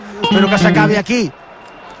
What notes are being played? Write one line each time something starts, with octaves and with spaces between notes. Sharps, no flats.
A#4
G3 G#3 G#4
G3 G4
F3 G3 F4
D#3 D#4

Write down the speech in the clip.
espero que s'acabi aquí